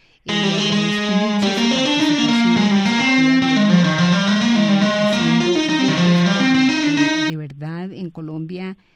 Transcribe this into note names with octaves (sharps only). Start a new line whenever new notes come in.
G#3
G3
G#3
G#3
G3
A#3
C4
D4
D#4
D4
A#3
A#3
G#3
G3
A#3
C4
C4
G#3
F3
D#3
F3
G3
G#3
A#3
G#3
G3
G#3
A#3
F4
D#4
D#4
C4
D#3
F3
G3
C4
C4
D#4
D4
D#4